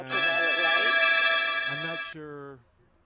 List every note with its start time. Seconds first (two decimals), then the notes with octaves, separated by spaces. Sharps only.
0.11 E5 D6 E6 G#6 A6